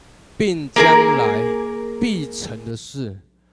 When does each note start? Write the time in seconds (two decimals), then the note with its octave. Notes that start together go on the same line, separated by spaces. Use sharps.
0.76 A#3 G#4 A#4